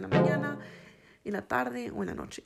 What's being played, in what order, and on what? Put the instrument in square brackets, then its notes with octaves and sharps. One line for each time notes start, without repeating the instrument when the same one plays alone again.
[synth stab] B2 D3 F3 G#3